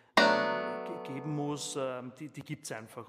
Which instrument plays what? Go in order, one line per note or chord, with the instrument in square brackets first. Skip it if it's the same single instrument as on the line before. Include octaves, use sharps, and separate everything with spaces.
[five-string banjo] F#3 A3 B3 D4 A#5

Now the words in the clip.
ähm, geben muss. Ähm, die die gibt es einfach.